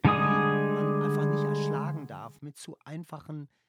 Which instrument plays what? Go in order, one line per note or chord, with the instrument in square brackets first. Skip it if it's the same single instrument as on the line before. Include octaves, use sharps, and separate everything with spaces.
[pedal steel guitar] D3 G3 G#3 G#4 D#6